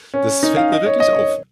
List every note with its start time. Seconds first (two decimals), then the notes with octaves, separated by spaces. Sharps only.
0.14 C#4
0.43 D#4
0.57 F5
0.72 D#5
0.86 C#5
1.00 D#5
1.15 C#5